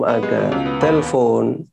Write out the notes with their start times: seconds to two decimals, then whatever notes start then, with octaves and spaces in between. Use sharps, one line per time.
0.08 B3
0.23 G#3
0.37 B2
0.52 C#2
0.66 B3
0.81 D#2 B5
0.95 B3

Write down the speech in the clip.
ada telepon